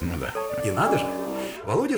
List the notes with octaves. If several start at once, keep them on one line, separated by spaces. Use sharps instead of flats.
A4 C#5 A5
D5
F#2 D4 G#4 D#5
C2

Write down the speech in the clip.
Ну да. И надо же, Володя